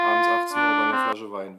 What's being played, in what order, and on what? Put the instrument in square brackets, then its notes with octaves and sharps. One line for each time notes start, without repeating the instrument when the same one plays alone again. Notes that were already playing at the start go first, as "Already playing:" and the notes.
Already playing: [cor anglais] F4
D4
C4